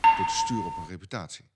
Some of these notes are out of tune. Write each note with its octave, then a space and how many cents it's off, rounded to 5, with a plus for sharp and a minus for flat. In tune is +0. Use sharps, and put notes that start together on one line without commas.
A#5 -45